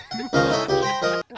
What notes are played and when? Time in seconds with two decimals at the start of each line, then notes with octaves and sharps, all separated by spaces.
0.11 F#5
0.33 C#2 D#3 F3 C#4 F5 A#5
0.50 D#4 E4 A4 C#5
0.69 C#2 G4
0.81 C5 G5 A#5 B5
1.02 F3 A#4 D#5